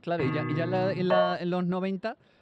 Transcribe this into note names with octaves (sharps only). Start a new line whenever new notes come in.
B2 D#3
D#5 C#6